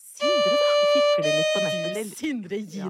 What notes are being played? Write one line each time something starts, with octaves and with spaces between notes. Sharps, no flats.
D5
D#5